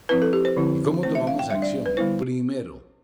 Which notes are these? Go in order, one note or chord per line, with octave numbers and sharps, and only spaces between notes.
F3 C4 E4 B4
A4
G4
C5
D3 F3 C4 E4
E3 A3 C4 E4 C5
E5
F5
G5
G3 D4 E5
D5
B4
D3 G3 B3 E4 C5